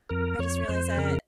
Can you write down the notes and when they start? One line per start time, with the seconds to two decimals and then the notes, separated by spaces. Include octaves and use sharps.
0.09 F2 A#4
0.39 F2 C#5
0.68 F2 C5
0.97 C#3 A#4